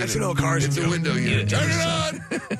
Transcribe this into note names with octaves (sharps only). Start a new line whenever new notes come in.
C#3
C#3
C#3
E3
G#3
G#2
E3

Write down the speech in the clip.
That's an old Carson It's a joke. window unit. Yeah. Turn it on.